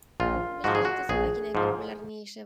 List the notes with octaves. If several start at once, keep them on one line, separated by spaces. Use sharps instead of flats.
A#1 F4
G#2 F3 F#4
G#4
F#4
A#1 G#4
G#2 F3